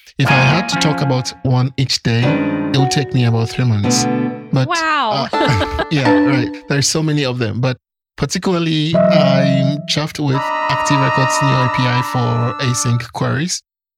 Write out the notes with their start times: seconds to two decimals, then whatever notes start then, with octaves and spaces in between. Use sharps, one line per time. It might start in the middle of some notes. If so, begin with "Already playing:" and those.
0.25 E2 G#2 F3 F#3 A#3 G#5
0.72 F3 C#4
2.22 G2 D#3 F3 G#3 C#4 D4
2.78 F#4
3.83 B2 D3 A3 B3
5.33 D4 A4
6.05 D4 B4 A5
8.93 E3 F#3 D#5 E5
10.34 D4 D#5 A#5 B5 E6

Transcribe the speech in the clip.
if I had to talk about one each day, it would take me about three months. But wow. uh, yeah, right. There's so many of them. But particularly, I'm chuffed with Active Record's new API for async queries.